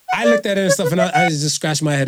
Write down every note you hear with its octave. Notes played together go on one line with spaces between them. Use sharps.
F#5
D5
C#5
B4
E5
F#5